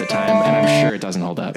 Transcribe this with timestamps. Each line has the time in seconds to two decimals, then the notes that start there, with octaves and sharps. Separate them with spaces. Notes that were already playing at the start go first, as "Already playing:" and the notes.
Already playing: C5 D5
0.10 A3
0.28 A3
0.45 D3
0.63 D3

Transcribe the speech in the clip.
the time, and I'm sure it doesn't hold up.